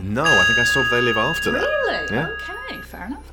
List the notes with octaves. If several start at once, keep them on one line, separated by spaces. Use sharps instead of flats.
D#6 G#6 F7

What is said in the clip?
no, I think I saw They Live after that. Really? Yeah. Okay, fair enough.